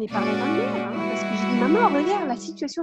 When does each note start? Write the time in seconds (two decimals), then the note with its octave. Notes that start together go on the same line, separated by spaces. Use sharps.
0.11 A#2 G#3 C#4 F#4 D5
0.93 E3 G3 G#3 E4 F#4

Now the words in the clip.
ai parlé à ma mère, hein, parce que j'ai dit, maman, regarde, la situation